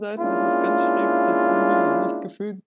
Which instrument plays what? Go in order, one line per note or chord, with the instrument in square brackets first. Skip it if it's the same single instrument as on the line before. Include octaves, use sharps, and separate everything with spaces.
[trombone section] G#3 A#3 C#4 D4 E4 F4